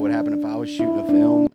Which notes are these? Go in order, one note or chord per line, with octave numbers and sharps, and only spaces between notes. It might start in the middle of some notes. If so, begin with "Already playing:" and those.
Already playing: D4
E4
D4